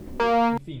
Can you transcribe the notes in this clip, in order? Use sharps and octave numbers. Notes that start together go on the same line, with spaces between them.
A#3